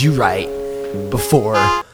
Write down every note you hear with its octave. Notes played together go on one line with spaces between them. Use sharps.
C#3
G2
G#4
F4 G#4 G#5 C6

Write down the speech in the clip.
you write before